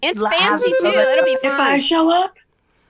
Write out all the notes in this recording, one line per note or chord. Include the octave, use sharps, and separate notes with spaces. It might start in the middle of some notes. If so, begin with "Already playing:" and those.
D#4
B4
C5
F4
C5